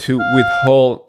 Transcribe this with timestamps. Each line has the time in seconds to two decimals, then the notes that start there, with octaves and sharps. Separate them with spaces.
0.20 F5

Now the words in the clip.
to withhold